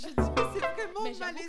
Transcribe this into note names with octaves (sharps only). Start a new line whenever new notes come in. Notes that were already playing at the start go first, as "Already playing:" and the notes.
D2 B2 A3
C3 B4 C6 D6 D#6 E7
C5 E5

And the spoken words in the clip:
J'ai dit, mais c'est vraiment Mais malaisant.